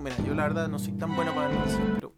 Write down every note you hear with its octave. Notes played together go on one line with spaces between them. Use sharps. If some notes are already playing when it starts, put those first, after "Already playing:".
G2 A#2 E3
C4 F#5 B5
G1 C2 D3 A3 B4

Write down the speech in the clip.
mira, yo la verdad no soy tan bueno para ver noticias, pero